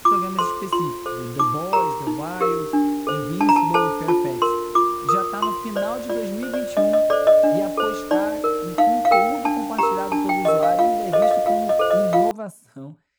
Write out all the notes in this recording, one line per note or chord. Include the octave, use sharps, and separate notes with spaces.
F4 D6
A4 C5 C6
F4 C6
A4 C5
D#4 D6
G4 A#4 A#5
D#4
G4 A#4
D4
A4 C5
D4 A5
A#5
A5
A4 C5 A5
F4 A5
A#4 C6
F4 D6
A#4 D#6
F4 C6
C5 D5
F4 D5
C5
D5
D4 D#5
D#5
A4 C5 D5
D#5
D4
A4 C5
D#4 D5
A#4
D#4 F5
F5
A#4 G5
D4 A5
G4 A#4 A#5
D4 A5
G5
G4 A#4 D#5
F5
F4 F5
A4 C5 D#5
F5
D#5
F4 F5
D#5
A4 C5
D#5
F4 F5